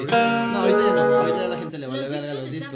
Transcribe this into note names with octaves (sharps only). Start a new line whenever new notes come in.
G3 A#3
G#4 B4 D#5